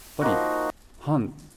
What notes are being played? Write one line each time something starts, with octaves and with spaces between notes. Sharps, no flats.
F3 A#3 D#4 F#4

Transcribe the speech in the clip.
ぱり藩